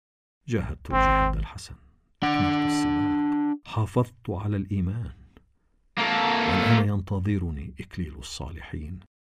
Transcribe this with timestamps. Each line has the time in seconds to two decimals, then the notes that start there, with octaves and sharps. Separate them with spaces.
0.93 G#1 C4
2.23 D4 F#5
5.98 A#3 A4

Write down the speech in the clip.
جاهدت الجهاد الحسن أكملت السباق حافظت على الإيمان. والآن ينتظرني إكليل الصالحين